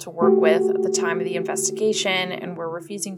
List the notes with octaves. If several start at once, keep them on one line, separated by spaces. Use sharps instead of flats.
A3 F#4 G4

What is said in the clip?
to work with at the time of the investigation and were refusing